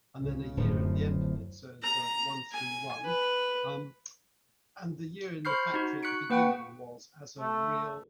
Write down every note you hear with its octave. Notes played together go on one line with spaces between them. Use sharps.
C#2 C#3
D1 F#2 A2 F3
A#5
G#5
B4
C5 B5 C#6 F6 G6 C7
D#4 F#4
C#6 F#6 B6 C#7 D7
A#3 B4 F#5 G5 C#6
A3